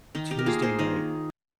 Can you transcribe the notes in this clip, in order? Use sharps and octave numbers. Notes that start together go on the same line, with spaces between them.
D#3 D#4
D#4 G4
A#4
A#3 F4 G#4
G#4 C5
D#3 D#5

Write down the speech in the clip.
Tuesday night